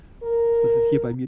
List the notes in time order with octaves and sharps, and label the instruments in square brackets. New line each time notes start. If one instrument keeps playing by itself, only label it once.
[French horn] A#4